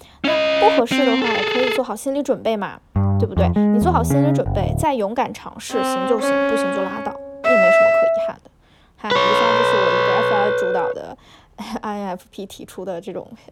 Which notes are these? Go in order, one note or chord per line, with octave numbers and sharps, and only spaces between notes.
C#4 D#5
C4
G#4 A4
G2
F2
G#3
E2
C#3
F#1
D1
C4
C#4
E5
B4 C#5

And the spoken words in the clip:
那不合适的话，也可以做好心理准备嘛，对不对？你做好心理准备，再勇敢尝试，行就行，不行就拉倒，也没什么可遗憾的。哈，以上就是我一个 FI 主导的 INFP 提出的这种